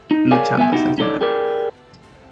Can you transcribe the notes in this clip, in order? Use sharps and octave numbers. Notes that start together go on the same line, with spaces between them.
D#4
G#4 A#4 C#5 D5 F5 G#5
B3 B4 E5 G#5
B3 D#4 E4 F#4 G4
C#4 D#4 A4 C#5 D5
G4 G#4 A#4 B4 D5